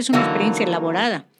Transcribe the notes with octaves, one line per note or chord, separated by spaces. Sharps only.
D3 E3 F#3 A#3 D#4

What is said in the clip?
es una experiencia elaborada.